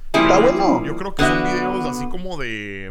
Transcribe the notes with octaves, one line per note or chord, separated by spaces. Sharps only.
F3 G3 A#3 C4 E4 G#4
D3 B3 F#4 E5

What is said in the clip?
Pero está yo- bueno. Yo creo que son videos así como de.